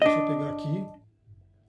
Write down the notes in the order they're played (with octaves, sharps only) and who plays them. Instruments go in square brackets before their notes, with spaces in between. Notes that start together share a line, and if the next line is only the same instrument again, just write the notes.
[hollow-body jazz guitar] D4 D#5